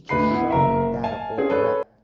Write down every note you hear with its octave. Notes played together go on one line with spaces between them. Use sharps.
D2 B4 B5 C7
B3 E4
F#1 A#4 E5
F5 G#5 A5
C4 C#4 G#4
A4 B4 C#5